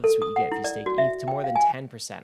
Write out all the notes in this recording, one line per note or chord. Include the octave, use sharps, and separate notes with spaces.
A4
D#6
F#5
E4
D5
F#4
E5
G5
F5
G#5